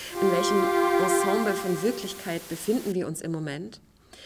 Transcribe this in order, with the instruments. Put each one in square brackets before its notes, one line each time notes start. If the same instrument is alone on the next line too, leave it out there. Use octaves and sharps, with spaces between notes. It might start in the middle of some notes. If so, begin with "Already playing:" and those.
[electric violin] F4 G4